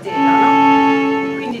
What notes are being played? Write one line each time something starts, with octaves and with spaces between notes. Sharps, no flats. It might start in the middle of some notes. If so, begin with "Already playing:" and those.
C#4 A4